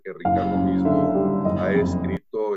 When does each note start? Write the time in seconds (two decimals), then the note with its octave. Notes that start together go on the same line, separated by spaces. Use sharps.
0.25 F#1 F5
0.54 F#2
0.85 D3 E5
1.15 G3
1.45 F#1 D#5
1.75 F2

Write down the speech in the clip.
que Ricardo mismo ha escrito,